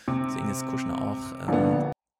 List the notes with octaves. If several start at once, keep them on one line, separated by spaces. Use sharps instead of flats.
C3
A#1 D3 B3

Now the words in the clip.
Deswegen ist Kushner auch, ähm,